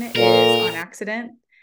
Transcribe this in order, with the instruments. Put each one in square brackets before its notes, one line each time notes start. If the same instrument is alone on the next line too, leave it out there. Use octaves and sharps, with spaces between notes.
[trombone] A#2 [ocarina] A4 [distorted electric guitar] A#4